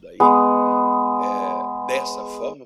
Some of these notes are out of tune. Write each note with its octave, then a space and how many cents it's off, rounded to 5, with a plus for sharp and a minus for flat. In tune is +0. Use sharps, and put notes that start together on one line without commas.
G#3 +0 B3 +10